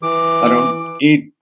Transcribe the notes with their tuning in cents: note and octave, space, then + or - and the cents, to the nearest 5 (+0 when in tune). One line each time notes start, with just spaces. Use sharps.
E3 +0 D6 +10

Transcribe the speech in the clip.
around eight